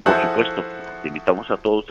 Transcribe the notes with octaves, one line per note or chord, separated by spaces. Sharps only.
F3 E4 F#4 G#4 A4 C5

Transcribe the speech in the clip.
por supuesto te invitamos a todos